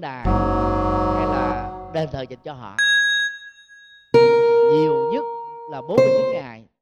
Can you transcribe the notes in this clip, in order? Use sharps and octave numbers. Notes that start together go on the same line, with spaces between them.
F#1 G#2 F#3
G#6
A#4
C5